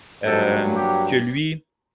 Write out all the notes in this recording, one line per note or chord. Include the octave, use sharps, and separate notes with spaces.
G2 F#3 A#3 A4
G4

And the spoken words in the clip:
euh, que lui,